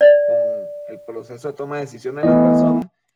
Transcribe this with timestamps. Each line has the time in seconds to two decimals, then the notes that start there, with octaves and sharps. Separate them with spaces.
0.01 D5
2.23 E3 A3 B3 D#5